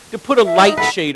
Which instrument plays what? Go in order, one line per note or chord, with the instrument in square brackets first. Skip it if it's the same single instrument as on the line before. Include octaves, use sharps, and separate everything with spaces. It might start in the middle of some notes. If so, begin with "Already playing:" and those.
[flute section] E5
D#4
[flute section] A4 F#5 [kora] B4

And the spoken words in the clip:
to put a light shade